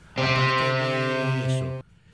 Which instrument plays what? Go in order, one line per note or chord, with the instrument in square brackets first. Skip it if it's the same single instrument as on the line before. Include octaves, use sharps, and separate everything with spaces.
[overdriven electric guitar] C3 C4